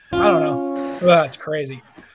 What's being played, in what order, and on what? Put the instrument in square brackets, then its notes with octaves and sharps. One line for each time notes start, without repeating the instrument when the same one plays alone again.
[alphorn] C#4 [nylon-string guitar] F4